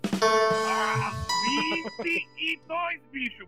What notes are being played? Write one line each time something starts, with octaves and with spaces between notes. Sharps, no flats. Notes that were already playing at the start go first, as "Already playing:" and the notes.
A3
B5